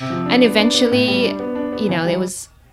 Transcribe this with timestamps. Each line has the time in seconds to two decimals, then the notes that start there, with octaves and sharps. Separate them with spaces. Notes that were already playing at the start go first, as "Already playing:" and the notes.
Already playing: C3
0.10 F3
0.26 D4
0.42 B3
0.59 D4
0.74 B3
0.91 A2
1.08 G3
1.23 D4
1.39 B3
1.55 D4
1.72 B3
1.89 E3
2.05 G3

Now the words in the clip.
and eventually, you know, there was